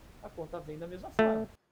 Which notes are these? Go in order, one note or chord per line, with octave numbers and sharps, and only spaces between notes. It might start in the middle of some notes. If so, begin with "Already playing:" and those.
A3